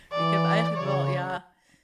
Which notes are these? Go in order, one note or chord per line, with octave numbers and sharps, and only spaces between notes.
E3 D5
C#3 C#5